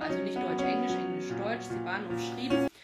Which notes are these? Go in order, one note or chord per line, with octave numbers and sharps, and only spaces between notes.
D#4
F#3 C#4
B3
F#3
C#4
B3
F#3
A#2
A#2
A#2
A#2 C#4